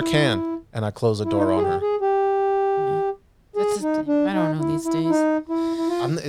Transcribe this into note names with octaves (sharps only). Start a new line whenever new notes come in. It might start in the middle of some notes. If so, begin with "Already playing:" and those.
Already playing: E4
E4
D#4
E4
G#4
G4
G#4
G4
G#4
D#4
D4
D#4
E4
E4
E4
D#4
E4
E4
F4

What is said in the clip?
can." And I closed the door on her. Yeah, that's the thing. I don't know these days. I'm,